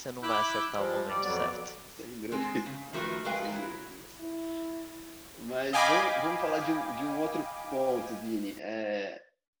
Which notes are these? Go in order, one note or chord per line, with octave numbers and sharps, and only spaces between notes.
E4 B5 D6 E6 F#6 G6
F3 G3 G#3
G3 D5
F2 F#3 B3 D5
G#3 C4
C#3
D#3 F3 A3 F#4 A#4 B4
G#3 A#4 B4 F5 G5
F#3 E4
E4
D#5 F5 G5 G#5 B5 D6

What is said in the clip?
você não vai acertar o momento certo. Sem dúvida, sem dúvida. Mas vamos, vamos falar de um, de um outro ponto, Vini. É,